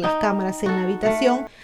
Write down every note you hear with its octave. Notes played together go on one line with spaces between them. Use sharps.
D#4 G5
F#4 A4
A3 F5 F#5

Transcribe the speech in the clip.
las cámaras en la habitación,